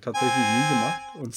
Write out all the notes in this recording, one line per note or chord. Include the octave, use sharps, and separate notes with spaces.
C4 G#5